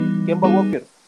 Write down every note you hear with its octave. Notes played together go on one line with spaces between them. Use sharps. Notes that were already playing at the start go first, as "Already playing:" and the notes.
Already playing: E3 G3 B3 D#4
G3 B3 D#4 G#4